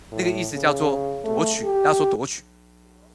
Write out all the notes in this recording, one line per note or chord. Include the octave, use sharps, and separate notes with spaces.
A2
C#3
A3
G4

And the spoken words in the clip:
那个意思叫做夺取。大家说夺取，